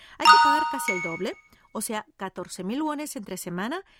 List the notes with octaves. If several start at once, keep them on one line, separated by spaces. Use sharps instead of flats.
A#5 D#6 F#6
C#7